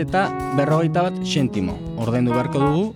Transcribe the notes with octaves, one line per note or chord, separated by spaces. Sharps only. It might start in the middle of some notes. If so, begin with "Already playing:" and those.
Already playing: C#3
F#4
D#3
F#3
G#3
E3
E3
E3 D#4
C#4